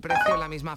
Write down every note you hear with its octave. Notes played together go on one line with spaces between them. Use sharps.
G5
G#5
F#6
D#5
C#6